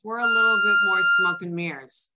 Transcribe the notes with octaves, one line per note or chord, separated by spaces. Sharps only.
F6